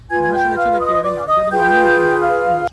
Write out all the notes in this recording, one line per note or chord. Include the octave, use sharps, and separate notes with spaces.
F4 B4 G#5 G#6
G#6
G5 G6
F5 F6
F6
D#5 D#6
D5 D6
D#5 D#6
F4 G#4 B4 G5 G6
G6
F5 F6